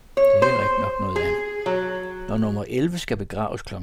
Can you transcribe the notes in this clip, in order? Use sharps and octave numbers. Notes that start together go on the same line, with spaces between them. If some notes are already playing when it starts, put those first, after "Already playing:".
C#5
C5
G#4
F#3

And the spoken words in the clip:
det er rigtig nok noget andet. Når nummer 11 skal begraves kl.